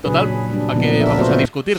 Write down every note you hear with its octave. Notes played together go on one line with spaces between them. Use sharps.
A#2 C#3 F#3 D4 G#4 B4
G3 D4
A#2 C#3 F3 B3 D#4
D4 A#4 E5
A3 B3 C4 F4 F#4 C5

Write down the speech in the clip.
Total, ¿para qué vamos a discutir?